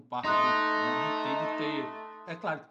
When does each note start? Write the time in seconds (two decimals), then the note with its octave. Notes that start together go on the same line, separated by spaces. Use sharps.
0.24 A3 D#4 C6 D#6 F#6